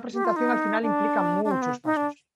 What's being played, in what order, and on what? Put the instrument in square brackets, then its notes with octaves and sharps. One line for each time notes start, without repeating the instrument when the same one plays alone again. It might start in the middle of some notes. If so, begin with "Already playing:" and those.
[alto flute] G4
F4
D#4
D4
D4
C4
B3
D#4
D4